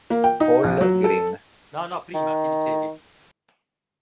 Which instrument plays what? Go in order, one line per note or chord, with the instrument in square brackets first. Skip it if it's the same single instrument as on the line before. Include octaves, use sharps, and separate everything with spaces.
[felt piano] A#3
G5
D#4
A#1
F#3
A4
[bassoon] D#3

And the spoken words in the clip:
Paul Green. No, no, prima, chi dicevi?